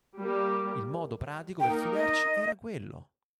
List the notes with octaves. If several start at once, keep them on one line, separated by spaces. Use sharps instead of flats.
G3 A#3 G4
A#3 D#4 A#4 G5
D#5